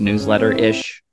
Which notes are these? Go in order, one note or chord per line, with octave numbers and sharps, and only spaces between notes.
G#2
C#4
C4
E4